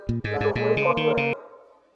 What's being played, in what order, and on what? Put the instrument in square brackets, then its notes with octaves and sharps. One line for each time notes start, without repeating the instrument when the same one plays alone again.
[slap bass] A#2
[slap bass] G#2 [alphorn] G#3
[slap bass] G#2
[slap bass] A#2 [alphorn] G#3
[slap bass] C#3
[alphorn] A#3
[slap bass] D#3
C#3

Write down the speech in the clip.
là đổi mới con người.